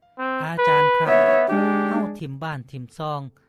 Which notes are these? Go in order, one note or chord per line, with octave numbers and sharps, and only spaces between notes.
C4
B4
B3 C#5 E5
G#3 D4 G4